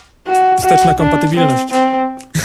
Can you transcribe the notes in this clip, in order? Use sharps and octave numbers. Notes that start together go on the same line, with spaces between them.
F#4
F#4
D4
C4
C4